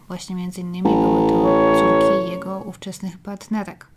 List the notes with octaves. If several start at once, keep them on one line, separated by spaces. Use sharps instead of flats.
A1
C#5